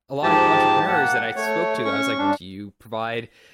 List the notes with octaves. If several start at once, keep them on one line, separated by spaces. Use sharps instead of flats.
G#2 F3 G4 A5
A#3 F#5
A3 C#5
C#4 C#6
G2 D4